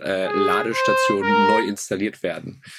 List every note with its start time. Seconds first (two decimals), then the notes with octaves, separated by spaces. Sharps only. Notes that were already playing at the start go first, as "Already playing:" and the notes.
0.25 G#4
0.74 C5
1.22 A#4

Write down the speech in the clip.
äh, Ladestationen neu installiert werden.